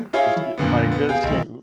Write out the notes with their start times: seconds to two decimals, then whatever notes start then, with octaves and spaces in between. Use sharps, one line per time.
0.13 E4 F4 G#4 C#5
0.36 E4
0.58 F2 A#2 D3 B3
0.92 B3
1.09 G#4 F5 G5
1.23 B1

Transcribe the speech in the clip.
marica, sí,